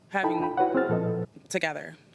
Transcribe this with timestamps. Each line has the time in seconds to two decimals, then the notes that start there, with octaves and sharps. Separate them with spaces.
0.23 D#4 E4 A4 G5 A5 B5
0.40 D4 F4 G5 B5
0.57 E4 F#4 B4 C#5 F#5
0.75 C4 E4 G#4 C5 F6 A6
0.89 A#2 F3 A4 B4 D#5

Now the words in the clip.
having together